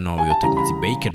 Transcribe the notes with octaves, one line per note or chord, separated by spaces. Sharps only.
G#5
A5
C#3 E3 G3 A#5
B5